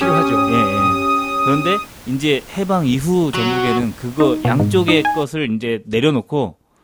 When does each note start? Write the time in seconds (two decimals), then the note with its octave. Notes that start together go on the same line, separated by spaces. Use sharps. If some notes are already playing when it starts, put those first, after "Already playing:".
0.01 C#4 G4 D#6
3.34 F#3
4.20 D#4
4.45 B2
4.60 G#2
4.88 D#4
5.05 G#5